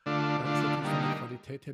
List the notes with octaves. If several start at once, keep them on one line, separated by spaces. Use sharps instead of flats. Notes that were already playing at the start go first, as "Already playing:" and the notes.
D3 A3 D4 F4
D3 A3 D4 F4
D3 G3 A#3 D#4